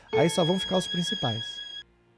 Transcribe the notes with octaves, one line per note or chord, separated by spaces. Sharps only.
A4 G#6